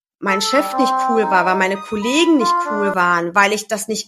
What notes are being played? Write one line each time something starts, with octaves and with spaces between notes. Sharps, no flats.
A4
G3
C4
D#4
D#6
B5
F4
D4